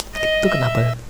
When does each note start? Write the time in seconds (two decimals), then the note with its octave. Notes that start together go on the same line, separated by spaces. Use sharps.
0.14 D#5
0.46 E5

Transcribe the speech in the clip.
Itu kenapa